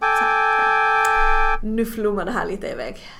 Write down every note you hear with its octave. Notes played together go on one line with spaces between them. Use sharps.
A4 G5 G#5 D6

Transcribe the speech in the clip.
så här, ja. Nu flummar det här lite iväg.